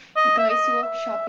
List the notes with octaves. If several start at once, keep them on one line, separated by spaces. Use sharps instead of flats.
D#5
E5
D#5
E5